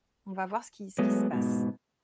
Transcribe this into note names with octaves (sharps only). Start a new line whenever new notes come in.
F#3 G#3 A3 B3
G#2 B2